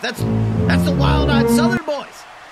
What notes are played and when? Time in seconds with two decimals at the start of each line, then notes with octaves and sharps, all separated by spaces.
0.17 A1
0.53 F2
0.95 C#2
1.32 A#3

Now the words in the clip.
That's that's the Wild Eyed Southern Boys.